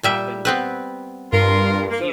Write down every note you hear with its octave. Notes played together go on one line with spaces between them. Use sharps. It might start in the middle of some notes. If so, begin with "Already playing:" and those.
A#2 G3 E5
B3 C4 B4
G2 F4 A#4
A#3